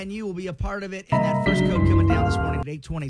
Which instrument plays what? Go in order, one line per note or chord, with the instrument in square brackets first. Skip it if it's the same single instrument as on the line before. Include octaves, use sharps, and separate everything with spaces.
[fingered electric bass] C3 G3 A#3 [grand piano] D#5 E5 B5 [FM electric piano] A#5
[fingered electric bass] A#1 C#3 [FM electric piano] F#3 G#3 D4 [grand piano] B6 G7
[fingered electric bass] C2 F#2 [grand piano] E3 [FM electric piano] C6
[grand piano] D#1 [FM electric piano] F5 C6 F6